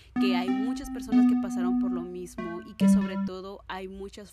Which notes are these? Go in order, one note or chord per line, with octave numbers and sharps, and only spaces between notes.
B3
C4
B3
A3
G3
G3